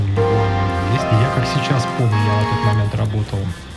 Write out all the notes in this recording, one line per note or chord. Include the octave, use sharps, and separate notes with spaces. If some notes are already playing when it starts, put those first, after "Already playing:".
F3 G3 C4 A#4 G5
D#5 E5 D#6
A#3 G#4 C#6 G6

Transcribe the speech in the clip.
у него она есть. И я как сейчас помню, я на тот момент работал